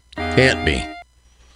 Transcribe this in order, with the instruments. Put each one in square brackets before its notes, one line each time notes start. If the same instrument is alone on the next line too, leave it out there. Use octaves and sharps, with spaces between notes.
[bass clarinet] E2 [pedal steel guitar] D#4 G4 D#5 [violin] F5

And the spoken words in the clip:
Can't be.